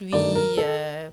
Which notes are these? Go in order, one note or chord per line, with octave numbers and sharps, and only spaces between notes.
G2 D#3 A3 D5
A#4
A4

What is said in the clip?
lui euh,